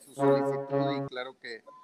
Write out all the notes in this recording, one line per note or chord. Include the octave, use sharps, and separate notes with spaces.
C#3
C#3